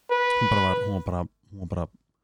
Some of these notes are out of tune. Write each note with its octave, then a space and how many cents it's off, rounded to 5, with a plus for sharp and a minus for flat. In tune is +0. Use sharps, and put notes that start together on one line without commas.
B4 -10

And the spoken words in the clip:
hún bara var, hún var bara, hún var bara